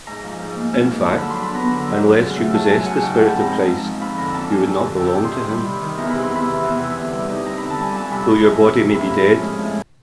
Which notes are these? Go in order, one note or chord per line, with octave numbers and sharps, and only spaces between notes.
G#2 A#5
F3
G#2
A#3
G#2
F3
D3 A5
F#3 B5
C6
D4 B5
B3 A#5
D3
F#3
F#2
C#3
A3
F#3 A5
F#2 G#5
C#3 F#5
G#2 G5
F3 A5
B5
C4 A#5
G#3
G#2
F3
F2 B5
D3 A#5
F2 A5
G3 G#5
F2
D3
C3 G5
D#3
C6
C3
G3 B5
C3
D#3
E2 A#5
C3 B5
C6
E2 B5
E3
E2
C3
D3
G3
D#4
C4 A#5
D3 B5
A5
G3 G#5
F2 A5
C3 B5
G#3 A#5
E3 A#5
F2
C3
A2 B5
F3
C#4
G#3
A2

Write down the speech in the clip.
In fact, unless you possessed the Spirit of Christ, you would not belong to him. Though your body may be dead,